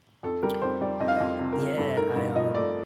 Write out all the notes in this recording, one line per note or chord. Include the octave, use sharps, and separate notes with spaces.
F2 A4
G3 A#4
F2 C5
G3 D5
F2 D#5
F5
F2 D#5
C3
A#4
F2
G2 A4
A3 A#4
G2
F3 D#5
A3 D5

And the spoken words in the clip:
Yeah, I um,